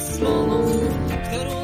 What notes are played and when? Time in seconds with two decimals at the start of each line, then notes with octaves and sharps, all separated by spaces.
0.21 G2 D#3 F#3 A3 A4
0.51 A#3 A#4
0.81 F#2 D#3 F#3 C4 C5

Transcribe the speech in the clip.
smolu, ktorú